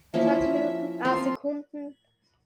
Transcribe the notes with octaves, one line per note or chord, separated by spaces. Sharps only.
F3 A#3 C#4 E4 E5
F3 C4 F4 A#4 C6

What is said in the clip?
20 Minuten, ah, Sekunden,